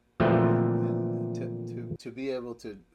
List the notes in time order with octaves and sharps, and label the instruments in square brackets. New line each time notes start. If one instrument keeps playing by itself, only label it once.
[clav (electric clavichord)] A#2 D3 E3 F3 A3 C4